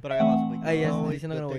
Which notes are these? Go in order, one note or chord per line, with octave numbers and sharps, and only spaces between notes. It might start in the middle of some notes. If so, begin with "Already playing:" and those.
E5
E3 A3 C4 F#5
E3 A3 C4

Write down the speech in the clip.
Pero ¿qué pasa? Pues yo, estoy voy- diciendo yo que no estoy voy.